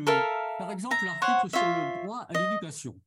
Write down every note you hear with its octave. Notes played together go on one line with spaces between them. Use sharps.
A4 A#4 E5 F5
E5 A#5
C5 C#5 F#5
F4 C#5 E5
D#5